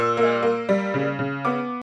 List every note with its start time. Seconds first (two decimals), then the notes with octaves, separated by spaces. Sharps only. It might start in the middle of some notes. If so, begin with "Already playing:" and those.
Already playing: A#2 E6
0.17 A#3
0.43 A#3
0.69 G3
0.94 C#3
1.19 C#3
1.45 B3 D6